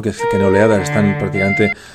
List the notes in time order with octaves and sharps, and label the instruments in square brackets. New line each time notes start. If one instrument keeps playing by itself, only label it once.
[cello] A#4
D3
F5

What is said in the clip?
que, que, en oleadas están prácticamente